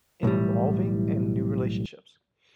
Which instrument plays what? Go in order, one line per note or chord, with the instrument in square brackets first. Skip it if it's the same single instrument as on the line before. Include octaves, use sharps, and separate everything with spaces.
[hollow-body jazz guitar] B1 A2 E3 G3